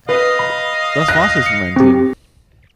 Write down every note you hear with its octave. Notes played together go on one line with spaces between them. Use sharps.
B4 D#5 F5
B5
F#6 A#6
C#7
C4 G4